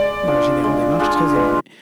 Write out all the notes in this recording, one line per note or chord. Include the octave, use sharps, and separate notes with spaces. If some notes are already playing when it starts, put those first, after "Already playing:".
Already playing: G#3 D5
D4 F4 G#4
G#3
D4 F4 G#4
G#3 B4